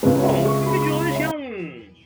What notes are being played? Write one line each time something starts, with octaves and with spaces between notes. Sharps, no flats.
C#2 C#3 G#3 B4
C#5
E5
C#6
B5
B5
C#5
E5